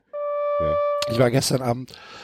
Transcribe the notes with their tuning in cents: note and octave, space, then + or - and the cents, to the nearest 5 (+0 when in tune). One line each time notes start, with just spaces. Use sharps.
D5 -15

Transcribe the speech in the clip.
Ja. Ich war gestern Abend